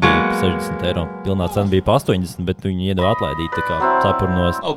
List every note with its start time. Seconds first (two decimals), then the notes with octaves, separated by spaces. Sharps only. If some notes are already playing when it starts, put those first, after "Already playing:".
0.02 F#3 G#3 A#3 B3
2.99 D#5 B5
3.52 B4 D5
3.80 F#3 C4 E4